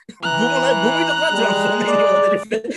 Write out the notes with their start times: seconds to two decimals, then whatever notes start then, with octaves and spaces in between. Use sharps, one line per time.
0.23 E3 A#5 F#6
1.31 G3 G#3
1.87 D5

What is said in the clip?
bu mu lan? Bu muydu lan Trabzon'un en iyi olan herifi?